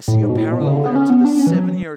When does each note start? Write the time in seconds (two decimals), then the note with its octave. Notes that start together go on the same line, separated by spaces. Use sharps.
0.08 A2
0.23 G#2
0.30 B2
0.37 A2
0.52 B2
0.61 D3
0.67 C#3
0.76 D3
0.86 B3
0.95 C#4
1.10 B3
1.25 D4
1.39 C#4
1.47 E3
1.54 F#3